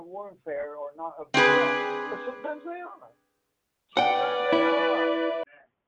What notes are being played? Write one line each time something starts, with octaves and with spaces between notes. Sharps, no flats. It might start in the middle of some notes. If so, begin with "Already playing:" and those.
C4 D4 G#4 B4
B4 D5 F#5 G5
E4